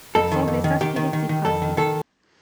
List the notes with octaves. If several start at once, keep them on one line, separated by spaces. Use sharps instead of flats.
F2 A4
D#3
F2
D#3
D#3 G4
D#3
D#3
D#3
F2 A4
D#3
D#3 A4